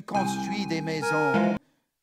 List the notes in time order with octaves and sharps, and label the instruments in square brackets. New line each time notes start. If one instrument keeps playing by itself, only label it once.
[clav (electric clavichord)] C2 G5 [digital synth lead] G#5
[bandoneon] A#4 G#5
[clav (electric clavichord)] E3 F3 [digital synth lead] G#3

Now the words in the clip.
construit des maisons.